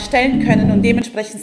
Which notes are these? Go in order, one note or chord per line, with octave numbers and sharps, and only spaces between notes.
B3
D3 A3 C4
G1 G3 B3
G1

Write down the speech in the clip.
stellen können. Und dementsprechend